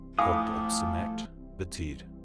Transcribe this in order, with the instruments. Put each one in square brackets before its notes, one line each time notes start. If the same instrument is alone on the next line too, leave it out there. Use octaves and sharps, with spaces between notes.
[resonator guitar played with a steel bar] A2 [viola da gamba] F3 A3 [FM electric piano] F5 G#5 [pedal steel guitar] D6 D#6